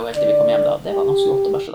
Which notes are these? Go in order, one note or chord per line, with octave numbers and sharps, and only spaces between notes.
D3 D5
G4